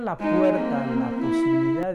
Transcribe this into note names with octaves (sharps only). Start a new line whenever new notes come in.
G#3 D#4
A#3 C4
E4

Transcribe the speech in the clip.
la puerta a la posibilidad